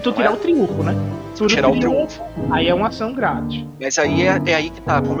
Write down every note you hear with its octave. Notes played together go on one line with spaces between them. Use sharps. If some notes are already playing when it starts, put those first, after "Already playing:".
Already playing: D5
G4
G#4
G#1 G2 D3 G4
E4
D2 C#3 E3 D#4
D#4
F1 E2 C#3 E3 D#4
D#2 D3
G1 F#2 D3 E4
F#1 E2 C#3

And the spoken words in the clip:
tu Não tirar é? o triunfo, né? Se eu tirar o triunfo. Aí é uma ação grátis. Mas aí é, é aí que tá. Como